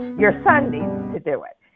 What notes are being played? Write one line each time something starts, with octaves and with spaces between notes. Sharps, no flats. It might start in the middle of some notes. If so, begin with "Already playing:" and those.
Already playing: B3
C#2
B2
G3